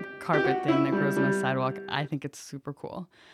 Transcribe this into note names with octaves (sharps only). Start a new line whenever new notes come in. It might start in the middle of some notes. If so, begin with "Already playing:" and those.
Already playing: G4
G4
F#4
E4
G3
G3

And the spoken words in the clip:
carpet thing that grows on the sidewalk. I think it's super cool.